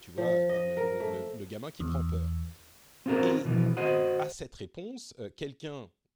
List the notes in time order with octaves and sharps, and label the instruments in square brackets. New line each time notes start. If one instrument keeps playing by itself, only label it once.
[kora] F3
D#5
A#4
A3
[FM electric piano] E2
[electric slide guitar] C4 C#4 F4 F#4 A#4 C5
B2 E3 F3
F#4 C5 D#5 F#5